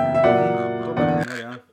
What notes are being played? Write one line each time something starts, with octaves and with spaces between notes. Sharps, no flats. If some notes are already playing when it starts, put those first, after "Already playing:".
Already playing: F#2 C#3 E3 A#3 E5 G5
E5
A#2 F#3 A#3 D5 F#5
E2 D3 A#3 D5 F#5